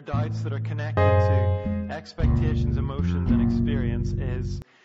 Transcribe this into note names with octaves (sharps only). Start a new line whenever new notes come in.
A2 E3 B3
F#2 G#4 C5 D#5
F2 G#3
F1 C#2 A#2
F2
F#1 B1 A#2 A#3